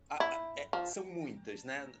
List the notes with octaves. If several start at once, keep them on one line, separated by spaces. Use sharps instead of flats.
E4
F3